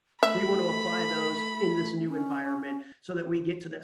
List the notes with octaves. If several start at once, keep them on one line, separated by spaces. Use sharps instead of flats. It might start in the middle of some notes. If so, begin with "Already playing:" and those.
A3 E5 B5
C#4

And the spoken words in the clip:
We want to apply those in this new environment so that we get to that